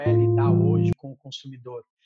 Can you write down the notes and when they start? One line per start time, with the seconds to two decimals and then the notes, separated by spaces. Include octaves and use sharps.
0.06 A2 F4
0.46 E3 G3